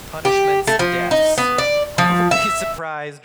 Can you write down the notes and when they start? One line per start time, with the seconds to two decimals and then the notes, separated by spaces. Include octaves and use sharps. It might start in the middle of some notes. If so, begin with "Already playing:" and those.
0.25 G4
0.67 A3
0.79 F3
1.11 D#4
1.38 B3
1.58 D5
1.98 F3
2.31 E5